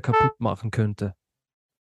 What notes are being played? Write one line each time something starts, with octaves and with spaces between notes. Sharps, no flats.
A4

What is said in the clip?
kaputt machen könnte.